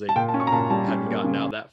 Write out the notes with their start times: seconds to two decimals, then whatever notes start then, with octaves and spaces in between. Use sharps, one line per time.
0.09 A5
0.16 A#2 G5
0.29 A5
0.34 C#4
0.40 C#6
0.47 A#5
0.52 A#2 A5
0.70 G3 A5
0.88 C#4
1.06 A#3
1.24 C#3